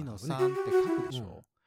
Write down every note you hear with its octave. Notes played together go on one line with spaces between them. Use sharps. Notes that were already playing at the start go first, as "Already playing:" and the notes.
F#4
G4
F#4
E4